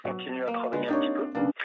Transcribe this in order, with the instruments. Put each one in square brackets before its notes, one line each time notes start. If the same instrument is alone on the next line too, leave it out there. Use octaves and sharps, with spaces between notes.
[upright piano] B2 F#3
[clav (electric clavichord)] A#3
D3 G#3 B4
[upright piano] A#3 C4 D4 [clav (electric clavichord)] D#4 G4 C#5
[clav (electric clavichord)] B1 A#3 [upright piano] C#3 B3 D4